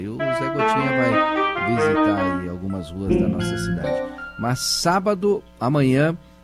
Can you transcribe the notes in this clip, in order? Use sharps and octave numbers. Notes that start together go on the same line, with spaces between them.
E4
A3
C4
D#4
G4
F4
D#3
D#4
C#4
E5
G#1 A2 F3 F#3
A1 F3 F5 F#6 G#6
C4 D4 F#5 D6 A#6
F6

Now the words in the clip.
E o Zé Gotinha vai visitar aí algumas ruas da nossa cidade. Mas sábado, amanhã,